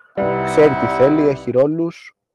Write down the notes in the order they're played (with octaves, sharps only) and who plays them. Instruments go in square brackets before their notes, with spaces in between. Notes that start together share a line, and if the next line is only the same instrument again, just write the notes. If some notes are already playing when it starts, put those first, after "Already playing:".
[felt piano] C2 B4 D5 [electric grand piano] G3 [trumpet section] C4 D#4 E4 [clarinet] F#5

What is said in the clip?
ξέρει τι θέλει, έχει ρόλους,